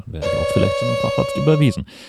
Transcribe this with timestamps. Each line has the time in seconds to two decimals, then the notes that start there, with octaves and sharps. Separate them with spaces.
0.22 B4 C#5 D5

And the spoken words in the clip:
Dann werde ich auch vielleicht zu einem Facharzt überwiesen.